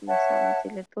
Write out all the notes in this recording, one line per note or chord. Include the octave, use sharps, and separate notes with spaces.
C#5 E5 F#5 A5